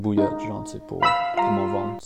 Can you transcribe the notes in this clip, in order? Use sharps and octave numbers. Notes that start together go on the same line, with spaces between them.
D#4
F5 B5 E6
G3 F4 F5 A#5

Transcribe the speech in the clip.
bouillotte, genre, tu sais, pour, pour mon ventre, tu